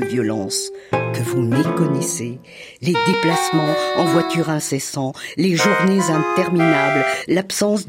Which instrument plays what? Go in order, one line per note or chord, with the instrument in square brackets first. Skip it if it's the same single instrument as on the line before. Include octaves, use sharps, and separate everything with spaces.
[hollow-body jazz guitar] G4
A#2 E3 G4 A4 C5 G#5
F4
C4 C#4 E4 G#4
E3 F3 A3 B3 C#4
[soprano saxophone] A#4
A#4
[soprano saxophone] F#4 [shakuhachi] G5
[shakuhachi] D#4
D5
E4
[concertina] A#4 C5 D#5 F#5
F4 B5
F4 G#4 D#6
G4 E5 F5 G5